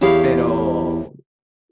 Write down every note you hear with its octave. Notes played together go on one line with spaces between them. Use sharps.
E2 E4 G4 G#4 C#5 F5